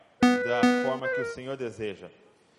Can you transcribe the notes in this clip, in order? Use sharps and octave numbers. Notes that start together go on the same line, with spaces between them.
B3 B4
B3
C5
B4
A#4